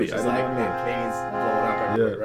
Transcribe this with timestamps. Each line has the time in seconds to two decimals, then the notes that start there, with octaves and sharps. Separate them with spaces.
0.17 C4 F4 G#4 C5
0.32 C#5
0.45 C5
0.60 A#4
0.73 C5
1.30 G#3 C4 F4 G#4
1.66 F5
1.76 D#5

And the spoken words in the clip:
Which is did like know man. Canadians blowing up everywhere, Yeah.